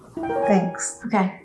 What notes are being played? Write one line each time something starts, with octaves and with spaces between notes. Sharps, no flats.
E4
G5
A#4
C#5
G#5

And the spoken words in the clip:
Thanks. Okay.